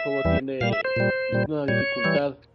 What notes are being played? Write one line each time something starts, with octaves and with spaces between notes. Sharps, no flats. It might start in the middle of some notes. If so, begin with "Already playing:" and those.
Already playing: E5
E2 E3 G3
A#2 G3 F5
E5
C5
A#2 G3
A#2 G3
A#2 G3 C#5
E3 G3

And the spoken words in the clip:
juego tiene una dificultad